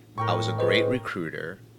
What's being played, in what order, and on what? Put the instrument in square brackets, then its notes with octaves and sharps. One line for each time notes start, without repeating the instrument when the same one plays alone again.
[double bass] A2 [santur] A#4 G5 C#6
[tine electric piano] G#4 C5 D#5 [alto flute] B4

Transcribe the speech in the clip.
I was a great recruiter.